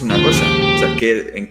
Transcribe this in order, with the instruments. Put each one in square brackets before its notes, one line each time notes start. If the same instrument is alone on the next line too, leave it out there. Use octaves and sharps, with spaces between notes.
[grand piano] D#2 C#3 F3 G#3 [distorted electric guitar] F4
[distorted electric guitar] G#4
G4
G4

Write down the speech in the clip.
una cosa, o sea, ¿en